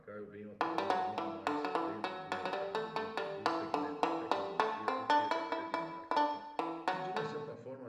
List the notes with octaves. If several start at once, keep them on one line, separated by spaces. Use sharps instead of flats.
E3
G3
F#3
E3
D3
F#3
E3
F#3
F#3
F#3
G3
A3
A3
G3
E3
D3
E3
G3
A3
C4
D4
E4
E4
E4
E4
D4
E3
F#3
A3